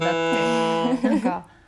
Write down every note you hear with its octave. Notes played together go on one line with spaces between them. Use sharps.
E3